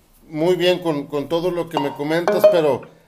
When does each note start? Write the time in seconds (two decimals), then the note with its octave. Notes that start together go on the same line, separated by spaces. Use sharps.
1.77 A#5
2.28 G#3
2.44 D#5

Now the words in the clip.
muy bien con, con todo lo que me comentas, pero